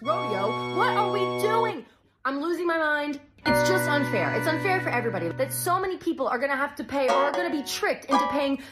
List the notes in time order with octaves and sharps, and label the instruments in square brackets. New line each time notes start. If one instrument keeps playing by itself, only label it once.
[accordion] B2 C#6
[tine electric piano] B2 C7 [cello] D4 B4 [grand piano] D5 A#5 [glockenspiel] F#6
[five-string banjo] F3 B3 C#4 F#4 A#4
F#3
C5 D5 G#5 B5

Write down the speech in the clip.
rodeo. What are we doing? I'm losing my mind. It's just unfair. It's unfair for everybody that so many people are going to have to pay or are going to be tricked into paying